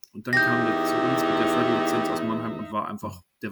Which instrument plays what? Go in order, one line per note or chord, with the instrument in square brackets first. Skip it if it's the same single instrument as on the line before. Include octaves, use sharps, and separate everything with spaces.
[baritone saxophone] E2 [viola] D#4 E5 [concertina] G4 [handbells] G6 A#6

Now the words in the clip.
Und dann kam der zu uns mit der Förderlizenz aus Mannheim und war einfach, der